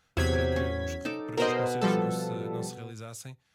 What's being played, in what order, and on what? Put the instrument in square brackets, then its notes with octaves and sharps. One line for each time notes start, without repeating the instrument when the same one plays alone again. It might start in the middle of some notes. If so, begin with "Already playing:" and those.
[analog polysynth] E2 G#6 B6 [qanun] C3 F#3
[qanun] C#4
D#4 A4 D6
[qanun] B2 D5 [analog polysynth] A#4 C5 D#5
[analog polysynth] F3 G3 A4